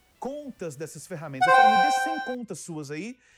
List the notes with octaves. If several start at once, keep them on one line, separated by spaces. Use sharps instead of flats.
F#5
C5
G5